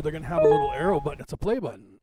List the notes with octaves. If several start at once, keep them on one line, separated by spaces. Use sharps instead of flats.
D#5
A4
G#5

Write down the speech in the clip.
they're going to have a little arrow button it's a play button.